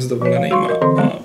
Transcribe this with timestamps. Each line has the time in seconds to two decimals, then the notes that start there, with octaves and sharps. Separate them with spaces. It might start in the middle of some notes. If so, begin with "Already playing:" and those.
0.22 F3 C#5
0.36 F5
0.51 F#4 F5 C6 C#6
0.69 A#4 D#5
0.82 D3 E3 C4 A4 D#5 C6
0.97 D3 F#3 G#3 B3